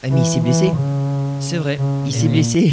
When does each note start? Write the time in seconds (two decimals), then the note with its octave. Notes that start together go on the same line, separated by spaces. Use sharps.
0.10 E3
0.44 E3
0.77 C#3
1.79 C#3
2.12 A#2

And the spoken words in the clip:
Ah, mais il s'est blessé. C'est vrai. Il Eh s'est ben, blessé.